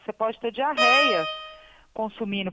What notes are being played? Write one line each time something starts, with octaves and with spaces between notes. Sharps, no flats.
D#5